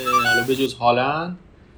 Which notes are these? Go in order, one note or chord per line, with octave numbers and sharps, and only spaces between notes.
E6
D6
E6
F#5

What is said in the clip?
حالا به جز هالند